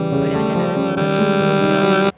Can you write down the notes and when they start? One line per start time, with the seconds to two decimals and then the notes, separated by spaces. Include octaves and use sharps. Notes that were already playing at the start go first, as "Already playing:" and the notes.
Already playing: C#3 E3 G3
0.11 C#3
0.34 A3
0.55 F3
0.76 C#4
0.97 D#3 G3
1.19 G#3
1.40 D#3
1.60 D#4
1.82 F#3